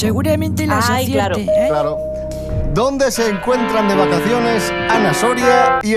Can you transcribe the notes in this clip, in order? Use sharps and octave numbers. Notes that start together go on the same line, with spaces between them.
F#2 A2 F#3 G3 A3 C4
D#5
G3 G#3 B4
G3 A#3 C4 A4 A5
D3
F3 D5
C#3 F#4
F2 F3 C4 B4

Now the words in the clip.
seguramente las Ay, claro. acierte. ¿eh? Claro. ¿Dónde se encuentran de vacaciones Ana Soria y